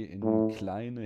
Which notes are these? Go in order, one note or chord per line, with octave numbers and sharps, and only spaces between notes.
A2